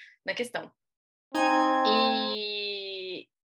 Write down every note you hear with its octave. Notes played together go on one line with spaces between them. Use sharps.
C4 D#4 G#5 G#6